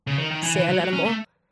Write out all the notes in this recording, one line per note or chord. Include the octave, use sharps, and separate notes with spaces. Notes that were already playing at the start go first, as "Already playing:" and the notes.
C#3
D#3
D#3
E3
E3
F#3
F#3
C#4
A3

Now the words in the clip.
Se alarmó,